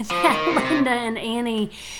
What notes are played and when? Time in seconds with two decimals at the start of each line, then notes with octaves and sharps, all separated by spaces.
0.11 F3
0.31 D#3
0.51 C3
0.65 C3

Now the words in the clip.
that Linda and Annie